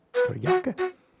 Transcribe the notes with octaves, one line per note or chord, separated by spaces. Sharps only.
B4
F#4
F#4